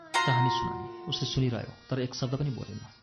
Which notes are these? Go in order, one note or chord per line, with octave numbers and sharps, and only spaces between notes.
F4 F#4 A#5 C6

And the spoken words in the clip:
कहानी सुनाएँ उसले सुनिरह्यो तर एक शब्द पनि बोलेन।